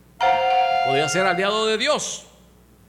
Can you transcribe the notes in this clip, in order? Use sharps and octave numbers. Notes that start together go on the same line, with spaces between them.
C5 F5 F#5 A#5
F#5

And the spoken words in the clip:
Podría ser aliado de Dios.